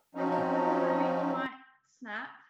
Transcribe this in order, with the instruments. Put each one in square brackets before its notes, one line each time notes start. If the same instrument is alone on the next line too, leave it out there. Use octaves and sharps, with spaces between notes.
[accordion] F3 F#3 C4 C#4 D#4